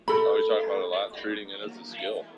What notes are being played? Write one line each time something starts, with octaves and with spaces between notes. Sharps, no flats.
A4 B5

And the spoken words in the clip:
pretty Oh, we talk about it a lot, treating it as a skill.